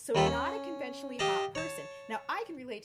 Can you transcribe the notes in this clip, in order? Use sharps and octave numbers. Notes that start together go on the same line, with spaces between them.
D#2 D#3 G3 F4 A4 E5
C#4
G4 D#5 F5 A5
C#5 A5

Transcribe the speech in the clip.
so not a conventionally hot person. Now I can relate